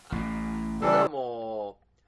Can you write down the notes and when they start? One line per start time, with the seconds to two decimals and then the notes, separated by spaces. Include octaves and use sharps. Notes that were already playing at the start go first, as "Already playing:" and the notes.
0.12 A1 A2
0.82 C#3 E3 G3 A4